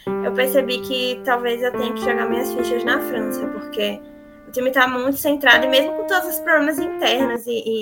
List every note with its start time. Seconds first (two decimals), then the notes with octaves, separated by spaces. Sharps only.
0.07 G3
1.74 A3
2.02 G4
2.31 F4
2.59 F4
2.86 D4
3.14 C4
3.42 D4
5.53 D#4
6.78 F4
7.20 A#3